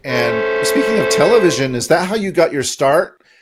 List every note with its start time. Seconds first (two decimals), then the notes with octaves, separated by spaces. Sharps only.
0.09 A3 C#4 C5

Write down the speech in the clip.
And speaking of television, is that how you got your start?